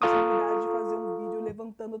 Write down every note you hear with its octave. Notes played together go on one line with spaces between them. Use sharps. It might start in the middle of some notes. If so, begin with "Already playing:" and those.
F4 A4 F5 A#5 C#6 D#6